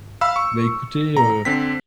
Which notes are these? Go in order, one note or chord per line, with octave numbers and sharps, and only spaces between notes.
F5 B5 E6
C#6
A#5
D3 C4 B6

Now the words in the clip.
bah, écoutez, Ouais. euh,